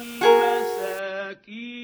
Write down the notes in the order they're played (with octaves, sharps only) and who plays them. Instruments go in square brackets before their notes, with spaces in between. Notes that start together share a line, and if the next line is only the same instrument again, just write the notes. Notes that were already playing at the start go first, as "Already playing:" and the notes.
[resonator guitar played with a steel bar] F#4 G#4 A#4